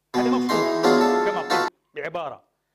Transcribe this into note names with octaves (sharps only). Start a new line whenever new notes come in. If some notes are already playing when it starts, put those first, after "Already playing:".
B2 B3
E3 G#3 D#4 C6
F#3 G#3 B3 D4 F4 G#4
A4
D#4 F4 F#4 A4 B4